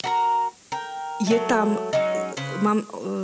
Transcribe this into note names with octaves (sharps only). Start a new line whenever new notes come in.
F#4 A#4 A#5
A#4 G5
F#3 A3
F#3 G#3 C#4 D#4
C#3 B4 C5